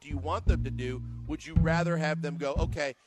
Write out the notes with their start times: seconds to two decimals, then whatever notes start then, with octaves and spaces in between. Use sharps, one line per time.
0.11 F2
0.47 A#1 D#4
1.56 E3 E4
2.56 B1 G#2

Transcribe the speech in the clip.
do you want them to do? Would you rather have them go, okay,